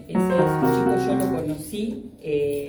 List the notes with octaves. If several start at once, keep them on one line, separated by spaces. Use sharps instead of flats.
F#3
C5
D#3 F#4 A#4
C3 F#4 A#4
C3 F#4
C3 F#4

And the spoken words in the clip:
Ese es un chico, yo lo conocí